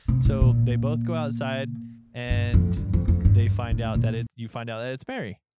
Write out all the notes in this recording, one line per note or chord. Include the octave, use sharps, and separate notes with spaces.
C3
A2
A#2
G2
F2
G2
F2
F2
G2
A2
A#2